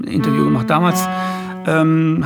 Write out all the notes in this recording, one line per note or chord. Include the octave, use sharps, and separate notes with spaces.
A3
F#3